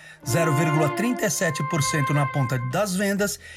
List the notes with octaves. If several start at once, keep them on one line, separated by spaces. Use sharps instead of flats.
D4 F4
C5